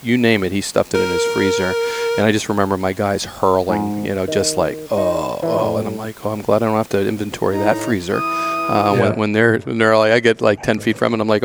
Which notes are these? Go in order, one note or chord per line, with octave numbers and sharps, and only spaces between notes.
A#4
G#2
D#3
D#4
E3
A2
A2 D#4 A#5
E3 E4 D#6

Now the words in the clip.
you name it, he stuffed it in his freezer. And I just remember my guys hurling, you know, just like, oh, oh. And I'm like, oh, I'm glad I don't have to inventory that freezer. Uh, yeah. when, when, they're, when they're like, I get like 10 feet from it, I'm like,